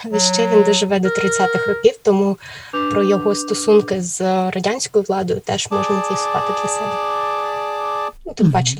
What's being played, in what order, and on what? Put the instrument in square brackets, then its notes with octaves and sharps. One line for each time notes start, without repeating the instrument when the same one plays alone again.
[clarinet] F#3
A#4
[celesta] D4 B4 D6 G6 F7
[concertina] G#4 D5 A5 D6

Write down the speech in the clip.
ще він доживе до 30-х років, тому про його стосунки з радянською владою теж можна з'ясувати для себе. Ну, Тут, mm-hmm.